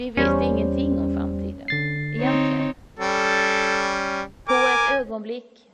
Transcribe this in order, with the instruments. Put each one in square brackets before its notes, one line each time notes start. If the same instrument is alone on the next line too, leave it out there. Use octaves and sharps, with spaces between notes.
[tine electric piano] E2 G3 C5 [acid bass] C#4
[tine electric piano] D3 A6 C7
[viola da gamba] C4 D#4 C#5
[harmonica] G3 C#4 [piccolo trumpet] A4
[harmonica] A#4 D6 [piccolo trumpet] G#5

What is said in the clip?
vi vet ingenting om framtiden, egentligen. På ett ögonblick